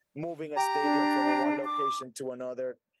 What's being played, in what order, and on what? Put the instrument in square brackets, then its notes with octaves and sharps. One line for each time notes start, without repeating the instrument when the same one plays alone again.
[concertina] G4 A#5 [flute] G5
[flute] D4
D6